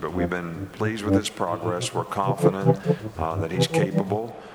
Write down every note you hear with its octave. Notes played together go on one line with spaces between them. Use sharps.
F2
G2
A2
G2
A2
A2
B2
B2
C3 E3
D3 F3
C3 E3
D3 F3
A2
F2
G2
C3 E3
E3
D3 F3
E3 G3
A2